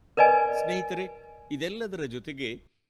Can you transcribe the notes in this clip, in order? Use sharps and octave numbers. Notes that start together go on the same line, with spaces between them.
A#4 B4 D5 D#5 G#5